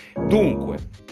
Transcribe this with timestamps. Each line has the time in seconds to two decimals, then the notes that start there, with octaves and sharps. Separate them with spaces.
0.16 C#2 C#3 F3 A#3 C#5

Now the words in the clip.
Dunque,